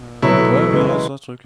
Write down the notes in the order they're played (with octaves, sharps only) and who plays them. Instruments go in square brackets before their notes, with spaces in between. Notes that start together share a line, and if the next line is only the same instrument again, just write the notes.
[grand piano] B2 F#3 A3 E4
C#3 E3 G#3